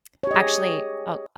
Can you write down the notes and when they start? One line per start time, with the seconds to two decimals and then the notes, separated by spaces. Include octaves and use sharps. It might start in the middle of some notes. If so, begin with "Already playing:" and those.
0.23 C#5
0.27 G4
0.31 D#5
0.34 G#4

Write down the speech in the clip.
actually oh,